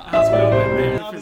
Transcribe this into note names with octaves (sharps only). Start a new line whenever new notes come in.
A1 E5
A2 G3 D5
C2 C5
B2 G3